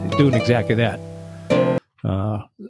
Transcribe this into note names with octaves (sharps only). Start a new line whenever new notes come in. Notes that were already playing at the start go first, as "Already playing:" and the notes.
Already playing: G2 E3
C#5
D#5
D5
D2 C3 F3 A#3 D4 D5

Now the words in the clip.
doing exactly that. Uh,